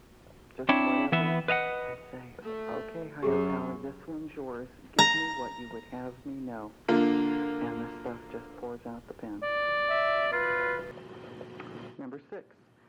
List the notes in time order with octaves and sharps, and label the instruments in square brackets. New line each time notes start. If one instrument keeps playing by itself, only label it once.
[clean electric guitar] C4 D4 E4 C#5
E3 B3 E5
B4 D#5 F5 F#5
[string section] A3
[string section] F#2 [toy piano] G4 G#4
[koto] A#5
[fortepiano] D3 A#3 F4
[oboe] D5
[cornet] E5
[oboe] F4 [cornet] B4